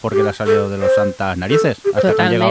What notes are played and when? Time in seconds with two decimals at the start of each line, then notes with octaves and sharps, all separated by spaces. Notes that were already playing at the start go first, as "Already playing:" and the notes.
0.12 G4
0.46 A4
0.81 C5
1.50 A4
1.85 G4
1.96 C5
2.07 A4